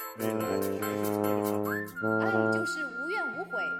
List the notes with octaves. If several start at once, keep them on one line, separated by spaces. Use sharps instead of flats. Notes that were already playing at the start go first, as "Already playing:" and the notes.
A2
G2
G#2
A2
A2